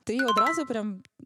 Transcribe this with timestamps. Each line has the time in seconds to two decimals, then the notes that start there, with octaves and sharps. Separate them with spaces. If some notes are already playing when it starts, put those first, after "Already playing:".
0.19 F#6
0.28 C6
0.37 E6
0.47 B6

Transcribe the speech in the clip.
Ти одразу прям